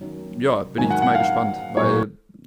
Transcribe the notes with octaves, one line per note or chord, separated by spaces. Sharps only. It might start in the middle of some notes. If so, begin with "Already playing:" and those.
Already playing: F#2 D#3 F#3
G#2 D#3 F#3 G#5
F#5
F#5
F5
A#2 F#3 C#5